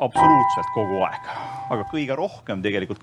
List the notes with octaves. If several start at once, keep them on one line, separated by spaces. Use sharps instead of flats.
G5 A#5 B5